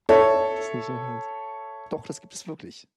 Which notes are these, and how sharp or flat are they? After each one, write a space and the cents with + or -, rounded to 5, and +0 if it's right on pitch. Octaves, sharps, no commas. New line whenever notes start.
A4 +0 C#5 +0 E5 +10